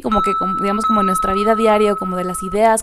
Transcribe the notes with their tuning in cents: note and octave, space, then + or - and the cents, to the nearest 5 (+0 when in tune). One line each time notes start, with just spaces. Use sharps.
E6 -5
E6 -35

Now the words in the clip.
como que, digamos, como nuestra vida diaria, como de las ideas